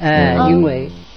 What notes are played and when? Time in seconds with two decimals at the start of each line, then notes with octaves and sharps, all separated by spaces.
0.14 F2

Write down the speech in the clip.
哎，因为